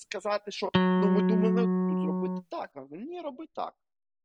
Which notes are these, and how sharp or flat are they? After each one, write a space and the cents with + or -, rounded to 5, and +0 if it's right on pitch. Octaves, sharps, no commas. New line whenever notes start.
F#3 -10